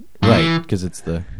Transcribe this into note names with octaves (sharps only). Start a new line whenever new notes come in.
G2
A#2
E3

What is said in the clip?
right because it's the